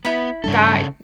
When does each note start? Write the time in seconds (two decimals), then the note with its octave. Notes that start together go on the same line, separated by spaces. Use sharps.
0.05 B3 E4 B5
0.44 G2 C#3 G3 D4 A4